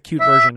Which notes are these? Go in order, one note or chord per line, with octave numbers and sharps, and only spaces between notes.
E5